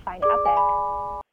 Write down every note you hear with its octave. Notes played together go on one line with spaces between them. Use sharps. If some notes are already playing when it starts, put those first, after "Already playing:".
G#4 D5 D6
G#5
B5